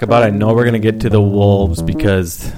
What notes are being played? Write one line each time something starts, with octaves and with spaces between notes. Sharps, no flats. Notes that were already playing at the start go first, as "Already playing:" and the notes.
C#3
B2
C#3
B2
A2
F#2
G#2
E2
E2
D#3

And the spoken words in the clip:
about. I know we're going to get to the Wolves because,